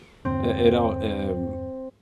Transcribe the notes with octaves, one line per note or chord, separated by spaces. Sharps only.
E2 G2 D3 C4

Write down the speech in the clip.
Er det eh,